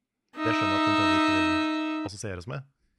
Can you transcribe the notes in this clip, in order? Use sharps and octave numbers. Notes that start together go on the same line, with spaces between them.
D#4 E5